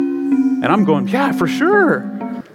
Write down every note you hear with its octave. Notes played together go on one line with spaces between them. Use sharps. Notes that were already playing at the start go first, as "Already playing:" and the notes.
Already playing: C#4 F4
C4
G3
C4
G#3
B3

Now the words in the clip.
And I'm going, Yeah, for sure.